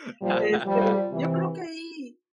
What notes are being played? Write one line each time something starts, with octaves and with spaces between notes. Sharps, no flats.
A#2 F3 G3
F3 G3
C3 E3